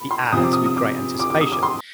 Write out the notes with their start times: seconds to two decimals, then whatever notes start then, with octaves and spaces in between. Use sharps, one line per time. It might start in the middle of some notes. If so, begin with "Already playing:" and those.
Already playing: B5
0.11 C6
0.32 C3 F3 C4 D#6
0.43 D6
0.53 D#6
0.66 D#6
0.76 D6
1.20 D6
1.30 D6
1.41 D#6
1.52 D6
1.63 C6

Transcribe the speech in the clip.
the ads with great anticipation.